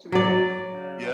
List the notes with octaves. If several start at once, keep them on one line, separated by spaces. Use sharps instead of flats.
F#3 D5